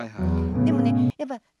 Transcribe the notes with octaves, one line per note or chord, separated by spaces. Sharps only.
E2 F#3
A2 C#3 B3
B2